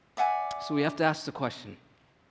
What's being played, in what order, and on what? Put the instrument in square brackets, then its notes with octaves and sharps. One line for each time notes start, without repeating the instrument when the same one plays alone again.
[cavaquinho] D5 E5 F#5 G#5